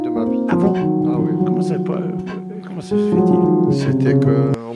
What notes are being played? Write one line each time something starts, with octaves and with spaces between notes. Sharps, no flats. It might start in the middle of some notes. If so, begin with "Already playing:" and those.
Already playing: D#4 F4
A#3
C4
F3
F#3
D#3
D#3
D#3
F3
F#3
G#3
F3
F#3
F3
D#3
C#3
C3
C#3
C#3